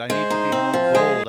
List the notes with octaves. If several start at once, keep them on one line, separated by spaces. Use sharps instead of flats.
G#3 C5
D#4
C4
F3
F4
G#3 G#4